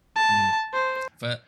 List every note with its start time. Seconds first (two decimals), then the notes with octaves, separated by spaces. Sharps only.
0.16 A5
0.73 C5